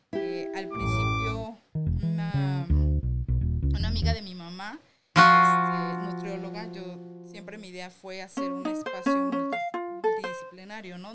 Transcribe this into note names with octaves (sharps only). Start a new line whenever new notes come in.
E4 G4
A1 F#2 A2 D6
D#3
E1
E3
C#3
D2
B1
B1
D#1
C#2
E1
D#2
F3 F4 F#4
C#4
D#4
C5
C#4
C#4
F5
F4
A4
C5